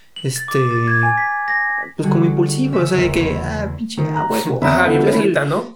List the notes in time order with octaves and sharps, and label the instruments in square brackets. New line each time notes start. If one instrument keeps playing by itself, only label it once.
[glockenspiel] F#7
A6
D6
A6
G#6
G#5
B6
A#6
[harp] D3 G3 F#4 G#4
C#3 E5 B6
A#1 E2
E2 B5 B6 E7
[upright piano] D#3
A#5 F#6
E2 C3 C#4 E5 A#5 B5
C#2 D3 B3 E4 F#6 G6
C#4 B5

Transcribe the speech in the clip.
este, pues como impulsivo, o sea, de que, ah, pinche, ah, huevo. Ajá, bien Yo soy el- verguita, ¿no?